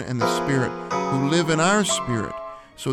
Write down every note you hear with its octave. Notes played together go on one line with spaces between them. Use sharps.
F3 B3 E4 G#4 A#4 B4
C#3 F#3 B4 G#5 D#6
E5 C6 D6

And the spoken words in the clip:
and the Spirit who live in our spirit, so